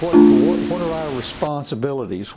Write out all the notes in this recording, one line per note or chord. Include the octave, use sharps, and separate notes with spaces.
A3 D4 F4